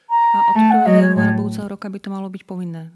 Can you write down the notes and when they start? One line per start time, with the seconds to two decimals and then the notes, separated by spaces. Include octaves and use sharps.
0.09 A#5
0.55 A3 A5
0.70 F#5
0.85 F#3 D#5
1.01 C#5
1.16 A2 C#5